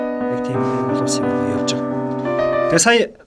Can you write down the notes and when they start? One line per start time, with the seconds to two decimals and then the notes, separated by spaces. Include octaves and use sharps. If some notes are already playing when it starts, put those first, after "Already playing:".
Already playing: B3 D4 D#5
0.21 B3
0.54 C3
0.89 D4
1.23 B3
1.57 D4
1.91 C3
2.25 F4 D5
2.39 D#5
2.53 D5
2.59 F4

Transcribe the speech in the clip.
Яг тийм яг олон улсын еврого явж байгаа. Тэгээ сая